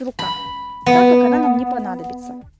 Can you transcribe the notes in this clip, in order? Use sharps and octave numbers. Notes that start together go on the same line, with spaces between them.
B5
B3